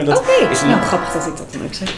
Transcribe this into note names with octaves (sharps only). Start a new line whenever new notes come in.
B3 C#4 E4 F4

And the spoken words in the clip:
Oké, nou grappig dat ik dat dan ook zeg.